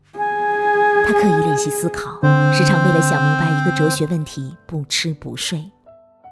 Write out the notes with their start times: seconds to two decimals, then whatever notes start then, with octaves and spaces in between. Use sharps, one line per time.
0.19 G#4 G#5
2.23 D3 C4 C5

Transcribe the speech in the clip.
他刻意练习思考，时常为了想明白一个哲学问题不吃不睡。